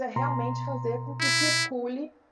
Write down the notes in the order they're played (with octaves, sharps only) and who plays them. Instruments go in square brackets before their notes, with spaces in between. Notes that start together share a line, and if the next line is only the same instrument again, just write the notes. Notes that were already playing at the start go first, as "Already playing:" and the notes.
[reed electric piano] B2 A#5 C6
[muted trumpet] E4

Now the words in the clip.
é realmente fazer com que circule